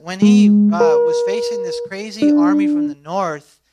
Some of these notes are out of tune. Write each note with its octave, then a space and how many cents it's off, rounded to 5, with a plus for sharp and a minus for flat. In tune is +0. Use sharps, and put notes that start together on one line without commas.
G#3 -5
A#4 +40
D4 +10